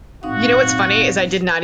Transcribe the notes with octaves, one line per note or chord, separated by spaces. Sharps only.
G#1 F#2 A#2 C4 D#4 F#4 F5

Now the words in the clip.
You know what's funny is I did not